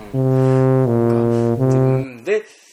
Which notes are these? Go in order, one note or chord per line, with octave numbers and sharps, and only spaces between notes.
C3
A#2
C3